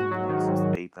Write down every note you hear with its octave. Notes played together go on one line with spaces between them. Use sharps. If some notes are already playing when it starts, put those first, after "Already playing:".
Already playing: G#2 F#4
F#3
D#3
G#2